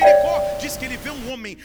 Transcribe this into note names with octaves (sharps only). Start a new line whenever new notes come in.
C#5 D5 E5 G5